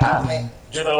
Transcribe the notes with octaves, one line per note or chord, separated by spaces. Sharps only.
B2
D4
D#3
C3
A#2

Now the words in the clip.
ah, hazme- yo te lo